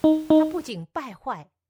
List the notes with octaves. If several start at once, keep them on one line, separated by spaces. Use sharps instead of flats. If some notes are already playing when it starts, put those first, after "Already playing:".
D#4
D#4